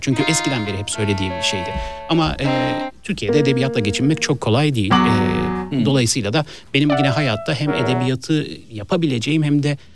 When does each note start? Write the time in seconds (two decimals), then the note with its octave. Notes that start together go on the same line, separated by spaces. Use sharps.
0.12 D#4 F4
0.93 A3 F6
1.30 C#5
2.44 C4 D4 D#5 A#5
3.29 A#3
4.91 E2 F#3 F#4 D6 F#7
6.90 D5 E5 F#5
7.67 E2 F#3 A#4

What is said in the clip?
Çünkü eskiden beri hep söylediğim bir şeydi. Ama e, Türkiye'de edebiyatla geçinmek çok kolay değil. E, hmm. Dolayısıyla da benim yine hayatta hem edebiyatı yapabileceğim hem de